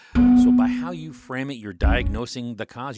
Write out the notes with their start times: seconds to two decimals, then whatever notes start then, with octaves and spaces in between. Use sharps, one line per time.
0.15 B3
1.83 C#4